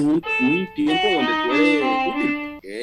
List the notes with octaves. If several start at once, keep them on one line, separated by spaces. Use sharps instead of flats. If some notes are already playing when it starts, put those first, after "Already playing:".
A4
F#4
D#4
D4
C4
D4